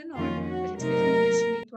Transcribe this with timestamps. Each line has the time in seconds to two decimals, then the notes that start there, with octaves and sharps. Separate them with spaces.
0.16 F2 D#3 A#3 C#4 F4
0.48 F#4
0.79 C3 F#3 A3 D#4 A#4